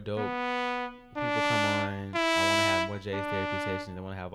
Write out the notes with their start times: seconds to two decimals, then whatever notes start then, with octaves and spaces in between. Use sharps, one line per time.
0.18 B3
1.17 D4
2.15 E4
3.14 D4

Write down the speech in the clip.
dope people come on. I want to have more Jay's therapy sessions. I want to have